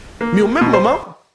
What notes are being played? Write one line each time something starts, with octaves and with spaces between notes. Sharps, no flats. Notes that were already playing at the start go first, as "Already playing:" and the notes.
A#3
B2
C5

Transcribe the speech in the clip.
Mais au même moment,